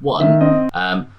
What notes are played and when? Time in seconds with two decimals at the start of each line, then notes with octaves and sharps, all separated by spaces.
0.20 D#3 E5
0.41 C4 D#5